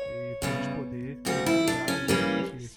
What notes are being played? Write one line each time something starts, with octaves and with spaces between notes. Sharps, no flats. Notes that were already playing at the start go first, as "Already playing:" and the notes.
Already playing: C#5
E2 C#3 G3
D2 C#3 G3 F#4
E4
D4
C#4
C#3 E3 G3 A#3 C#4